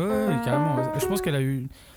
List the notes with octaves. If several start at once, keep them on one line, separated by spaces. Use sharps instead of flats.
C4
A#3
D4
D#4
F#4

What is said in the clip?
Ouais, carrément. Je pense qu'elle a eu.